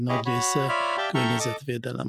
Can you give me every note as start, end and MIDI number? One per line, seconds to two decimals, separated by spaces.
0.09 0.20 64
0.09 0.20 67
0.09 0.20 68
0.09 0.20 73
0.09 0.20 75
0.26 0.68 66
0.26 0.68 73
0.26 0.68 83
0.69 0.97 65
0.69 0.97 73
0.69 0.97 74
0.69 0.97 76
0.69 0.97 83
0.69 0.97 89
0.98 1.09 67
0.98 1.09 74
0.98 1.09 76
0.98 1.09 77
0.98 1.09 79
0.98 1.09 81
1.15 1.39 69
1.15 1.39 76
1.15 1.39 79
1.15 1.39 82
1.15 1.39 85
1.15 1.39 89
1.39 1.56 69
1.39 1.56 75
1.39 1.56 86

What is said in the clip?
nagy része környezetvédelem.